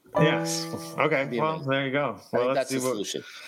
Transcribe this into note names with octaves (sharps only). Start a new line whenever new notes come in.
E3 D5 B5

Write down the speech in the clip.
Yes. Okay. Well, amazing. there you go. I Well, that's the what solution.